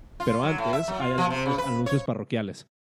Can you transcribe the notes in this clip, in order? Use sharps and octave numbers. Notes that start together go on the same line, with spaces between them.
F4
F#3
A2
E5
F#3
F4
F3
C3
C#3
B4
C#5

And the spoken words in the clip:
Pero antes hay algunos anuncios parroquiales.